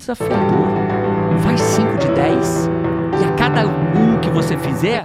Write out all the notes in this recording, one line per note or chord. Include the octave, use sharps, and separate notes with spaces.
A1 A4
G4
G2
G4
E3 F#4
A1
E3 F#4
A1 F#4
G2
A1
E3
G2 G4
A1 A4
E3 G4
E2
E2 C#4
E4
E2 F#4
E2 G4
E2
E2
F#3
E2
E2
D3 G4
E2
D3
E2
C#3
E3
E3 F#4
E1
E1
E3
E1
E2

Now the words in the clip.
desafiador. Faz 5 de 10. E a cada um que você fizer, Você